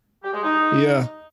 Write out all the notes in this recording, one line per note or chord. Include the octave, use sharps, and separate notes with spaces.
G4
G#3
D#4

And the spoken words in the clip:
yeah.